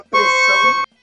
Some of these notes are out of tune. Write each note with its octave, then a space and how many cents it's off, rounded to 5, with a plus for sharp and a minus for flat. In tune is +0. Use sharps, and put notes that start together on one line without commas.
C5 -20 C#6 -10